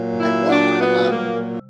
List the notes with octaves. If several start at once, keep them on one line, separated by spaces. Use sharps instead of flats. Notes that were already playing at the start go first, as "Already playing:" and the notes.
Already playing: A#2 F#3
E4
D4
B3
A#2 F#3 A#3